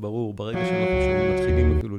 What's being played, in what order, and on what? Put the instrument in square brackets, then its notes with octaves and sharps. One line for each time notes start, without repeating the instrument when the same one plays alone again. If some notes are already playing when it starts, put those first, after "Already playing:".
[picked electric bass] F3 [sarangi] F#3
[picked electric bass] C#2
[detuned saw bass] D#2